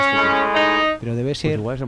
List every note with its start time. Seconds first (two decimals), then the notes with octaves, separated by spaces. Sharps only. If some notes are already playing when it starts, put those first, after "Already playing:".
Already playing: C#4
0.15 A2 G#3
0.55 D#4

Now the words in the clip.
este tío. Pero debe Pues ser igual es el